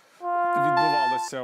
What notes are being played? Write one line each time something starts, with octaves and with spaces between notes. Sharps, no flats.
F4
A5